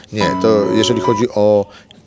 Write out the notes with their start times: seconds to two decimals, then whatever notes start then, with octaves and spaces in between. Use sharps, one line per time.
0.21 F#2 B5
0.63 F#3
1.04 B5